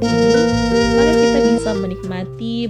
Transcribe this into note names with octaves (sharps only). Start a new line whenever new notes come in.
A#3 A#4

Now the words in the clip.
ini, maka kita bisa menikmati